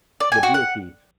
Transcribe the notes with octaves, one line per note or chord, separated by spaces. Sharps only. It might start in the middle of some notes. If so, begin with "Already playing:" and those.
D5
G#5
F#4
F#5